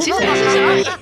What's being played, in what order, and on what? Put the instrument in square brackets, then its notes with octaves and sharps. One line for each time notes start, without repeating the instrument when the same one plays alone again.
[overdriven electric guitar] G3 C4